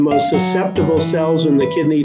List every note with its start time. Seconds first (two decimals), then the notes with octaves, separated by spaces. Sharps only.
0.11 F5
0.33 F#3
0.75 F#2
0.97 E3
1.60 B4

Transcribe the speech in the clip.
most susceptible cells in the kidney